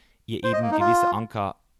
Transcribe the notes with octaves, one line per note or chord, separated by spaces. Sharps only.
C5
D#5
A#3
D#4
F4